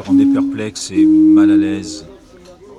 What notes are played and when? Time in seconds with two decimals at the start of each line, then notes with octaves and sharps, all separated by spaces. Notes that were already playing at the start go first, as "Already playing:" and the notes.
0.09 C#4
0.96 D#4